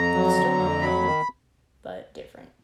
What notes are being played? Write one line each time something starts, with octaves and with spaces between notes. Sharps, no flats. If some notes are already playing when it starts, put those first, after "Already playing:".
Already playing: F2 A#5
F#3
D3
F2
F#3 B5
D#3